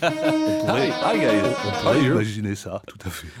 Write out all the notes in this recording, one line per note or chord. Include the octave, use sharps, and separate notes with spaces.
D#4
D#4
A#3
B3
C#4
D#4
C#4
C#4
B3
A#3
C#4